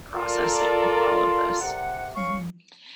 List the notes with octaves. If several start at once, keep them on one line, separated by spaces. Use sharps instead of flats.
F4 A4 A#4 D5
C3 F#5
C#4 F5 C#6